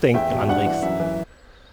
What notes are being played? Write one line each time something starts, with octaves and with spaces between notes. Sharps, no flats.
E2 E5 G5
B2
G2 D5 F#5
E3
F#2 E5
E3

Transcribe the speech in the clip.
Denken anregst.